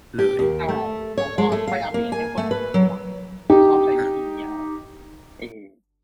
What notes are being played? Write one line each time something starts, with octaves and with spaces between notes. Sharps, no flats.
G4
D#2
A3
C#5
G#3
A3
F5
A#3
G#5
A3
B4
F#3
D#4 G4